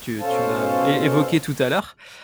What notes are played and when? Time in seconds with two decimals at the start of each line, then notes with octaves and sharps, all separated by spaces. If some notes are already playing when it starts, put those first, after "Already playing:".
0.21 B2 C#4 A4 C5 F5 A5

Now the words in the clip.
Tu, tu l'as évoqué tout à l'heure.